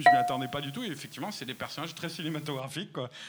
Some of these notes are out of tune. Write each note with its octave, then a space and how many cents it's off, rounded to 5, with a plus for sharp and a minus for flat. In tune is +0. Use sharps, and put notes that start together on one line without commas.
F5 +35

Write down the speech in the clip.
Je m'y attendais pas du tout. Et effectivement, c'est des personnages très cinématographiques, quoi.